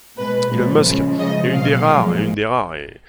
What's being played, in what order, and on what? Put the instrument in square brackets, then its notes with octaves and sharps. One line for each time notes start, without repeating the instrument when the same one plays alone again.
[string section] B2 G#3 B4
A#2 F3 G#3
C#3 F3 G#3
C#3 F3 G#3 D#5
B2 F#3 F5
A#2 F3 G#3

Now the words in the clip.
Elon Musk est une des rares, et une des rares